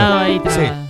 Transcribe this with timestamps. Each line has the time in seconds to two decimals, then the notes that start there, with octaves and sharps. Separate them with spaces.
0.09 D4 G4 D5 A5
0.28 E4
0.46 F#4 A4 E5 G5